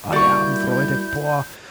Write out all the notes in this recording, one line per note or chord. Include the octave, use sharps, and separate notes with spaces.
G3 A#3 E4 F#4 D5 C#6 G6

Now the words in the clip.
Alle haben Freude. Boah,